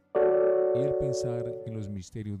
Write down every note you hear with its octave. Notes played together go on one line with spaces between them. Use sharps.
F#4 A4 C#5 D5